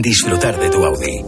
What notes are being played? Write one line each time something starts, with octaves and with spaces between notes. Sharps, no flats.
F4
G4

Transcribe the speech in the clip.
disfrutar de tu Audi,